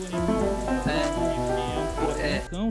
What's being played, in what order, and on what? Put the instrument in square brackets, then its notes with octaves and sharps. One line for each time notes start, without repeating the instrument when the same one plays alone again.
[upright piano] F3 [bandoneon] E4
[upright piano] A3
[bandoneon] B2
[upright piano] G3
[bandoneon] B2
[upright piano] C4
[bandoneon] B3
[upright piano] D4 [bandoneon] E4
[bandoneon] B2
[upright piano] E4
[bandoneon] B2
[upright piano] G4
[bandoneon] B3
[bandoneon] E4 [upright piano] G4
[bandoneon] B2 [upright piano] A4
[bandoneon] B2